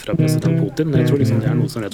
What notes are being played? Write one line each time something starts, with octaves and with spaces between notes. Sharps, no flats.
E3
B2 D#3
C3 E3
B2 D#3
A2 C3
B2 D#3